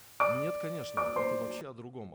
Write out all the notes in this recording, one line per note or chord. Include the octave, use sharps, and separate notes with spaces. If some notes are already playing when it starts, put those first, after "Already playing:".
D5 D6
D5 D6
C5 C6